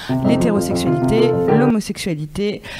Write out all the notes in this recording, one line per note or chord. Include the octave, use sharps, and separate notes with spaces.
C3
F2 D#4
F3
F2 F4
F2
C3 F4
C3
C3 F4 A4
F2
D3 G4 A#4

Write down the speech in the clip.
l'hétérosexualité, l'homosexualité,